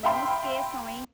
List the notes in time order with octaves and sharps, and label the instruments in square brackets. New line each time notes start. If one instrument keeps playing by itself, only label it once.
[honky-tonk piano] E5 F5 G5 B5 C6